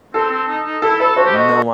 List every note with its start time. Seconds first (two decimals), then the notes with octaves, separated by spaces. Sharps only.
0.14 C4 A4
0.31 C4
0.48 D#4
0.65 D#4
0.82 E4 A4
1.00 A4 B4
1.16 F#4 C5
1.26 G4
1.33 F#4 D#5